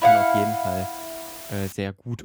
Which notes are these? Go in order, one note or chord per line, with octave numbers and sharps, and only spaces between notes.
E4 F5 F#5